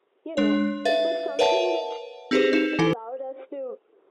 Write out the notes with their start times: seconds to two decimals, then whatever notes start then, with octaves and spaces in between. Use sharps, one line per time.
0.37 G#3 D4 C#5
0.85 B4 E5 F5 A6
1.39 A#4 B4 C#5 E5 F#5 A5
2.31 C4 D#4 G4 G#4 B4 C5
2.53 D#4 E7 F7
2.79 E3 E4 A4